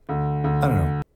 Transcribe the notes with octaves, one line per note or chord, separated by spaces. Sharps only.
D2
D2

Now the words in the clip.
I don't know.